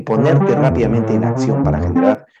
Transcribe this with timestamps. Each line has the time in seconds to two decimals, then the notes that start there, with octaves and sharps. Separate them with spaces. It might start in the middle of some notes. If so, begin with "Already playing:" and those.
0.16 C#3
0.40 G3
0.56 D3
0.70 E2
0.82 C2
0.94 A2
1.23 A#2
1.35 C3
1.48 C#3
1.63 D2
1.80 F2
1.95 C4